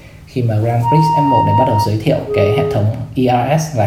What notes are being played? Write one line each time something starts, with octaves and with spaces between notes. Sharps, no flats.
A#5
G#4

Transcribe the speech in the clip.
khi mà Grand Prix F1 này bắt đầu giới thiệu cái hệ thống ERS là